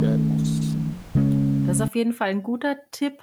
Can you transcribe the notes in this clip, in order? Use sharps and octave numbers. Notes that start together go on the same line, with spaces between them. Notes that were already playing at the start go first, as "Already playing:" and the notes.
Already playing: D#3 A3 C#4
C#3 G#3 C#4